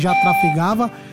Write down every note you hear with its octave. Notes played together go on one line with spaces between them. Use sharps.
G5